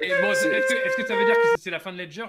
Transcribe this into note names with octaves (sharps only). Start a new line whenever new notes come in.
C#5
C5
A#4